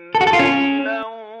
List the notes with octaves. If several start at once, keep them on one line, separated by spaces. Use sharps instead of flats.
A4
F#4
A4
F4
C#4